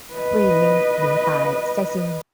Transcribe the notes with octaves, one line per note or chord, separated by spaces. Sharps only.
B4 D#5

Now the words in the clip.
会明明白在心。